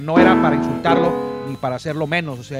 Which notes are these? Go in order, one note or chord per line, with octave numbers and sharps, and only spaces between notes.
E2 B2 A3 E4
C#3 G#3 B3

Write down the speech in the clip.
no era para insultarlo ni para hacerlo menos. O sea,